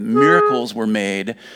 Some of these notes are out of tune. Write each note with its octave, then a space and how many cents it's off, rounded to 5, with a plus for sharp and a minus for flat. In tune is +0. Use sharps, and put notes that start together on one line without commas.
G#4 +10